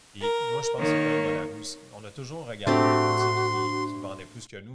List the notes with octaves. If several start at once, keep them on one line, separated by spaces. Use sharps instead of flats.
A#4
D#3 A#3 C#5
A2 A3 C4 D4 F#4 G4 C6